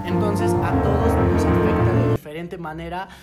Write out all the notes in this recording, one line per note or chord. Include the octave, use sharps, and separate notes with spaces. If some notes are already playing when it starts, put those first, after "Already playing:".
Already playing: G2
F3 A#3 F4
G2
F3 A#3 F4
F1
D#2 D#3 A3 C4
F1
D#2 D#3 A3 C4
F2
D#3 A3
F2
D#3 A3
A#2
A3 D4